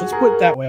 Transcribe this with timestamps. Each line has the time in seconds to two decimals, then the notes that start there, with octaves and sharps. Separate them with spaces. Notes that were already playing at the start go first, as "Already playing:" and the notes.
Already playing: F#4 G#4
0.12 G#4 A#4